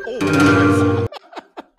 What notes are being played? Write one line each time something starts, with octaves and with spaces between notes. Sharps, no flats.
G2
D#3
C#3
G2
A#2